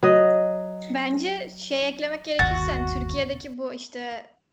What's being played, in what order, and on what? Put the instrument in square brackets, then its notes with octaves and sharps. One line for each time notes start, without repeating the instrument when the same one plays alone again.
[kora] F#3 D#5
[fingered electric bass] G1 D#2 [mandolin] F#4 [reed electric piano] A6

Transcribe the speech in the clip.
Bence şey eklemek gerekirse hani Türkiye'deki bu işte